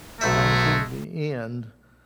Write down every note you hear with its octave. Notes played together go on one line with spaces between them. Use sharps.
B1 G#3 A3 E5